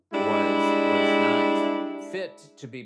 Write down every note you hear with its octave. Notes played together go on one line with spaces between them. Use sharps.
G3 G#3 D4 E4